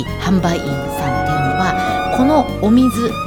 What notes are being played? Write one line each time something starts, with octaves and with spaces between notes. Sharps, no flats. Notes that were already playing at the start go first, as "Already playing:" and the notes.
A#2 C#4
F#5